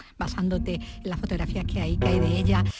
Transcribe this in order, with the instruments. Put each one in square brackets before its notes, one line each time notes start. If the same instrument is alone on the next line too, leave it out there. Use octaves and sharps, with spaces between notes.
[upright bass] B3
A#3
D3
E3
A#2
G2
A#2
G2
G2
B2
G2
G2